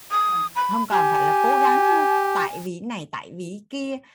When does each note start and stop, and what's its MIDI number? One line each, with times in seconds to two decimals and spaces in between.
0.11 0.47 87
0.56 0.84 83
0.92 2.46 67
0.92 2.56 80